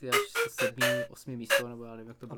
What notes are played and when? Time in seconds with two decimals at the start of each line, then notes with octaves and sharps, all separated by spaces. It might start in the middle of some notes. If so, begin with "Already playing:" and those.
0.13 G#4
0.36 A#4
0.59 C5
0.81 D5
1.50 C#5